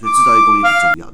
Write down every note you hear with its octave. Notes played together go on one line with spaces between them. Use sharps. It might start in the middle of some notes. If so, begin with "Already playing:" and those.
D6
F5